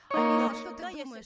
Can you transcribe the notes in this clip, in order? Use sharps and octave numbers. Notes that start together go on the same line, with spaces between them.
A#3 D#4 C#5